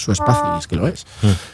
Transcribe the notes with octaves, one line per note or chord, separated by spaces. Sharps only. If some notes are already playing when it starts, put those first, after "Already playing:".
D4